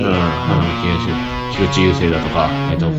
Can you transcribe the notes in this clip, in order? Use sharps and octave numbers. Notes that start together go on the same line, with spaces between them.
B2
A#2
B2
C#3
B2
B2
A#2
B2
C#3